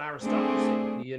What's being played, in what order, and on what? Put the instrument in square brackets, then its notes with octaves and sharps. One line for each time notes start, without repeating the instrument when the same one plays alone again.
[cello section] A3 C4 D4 G#4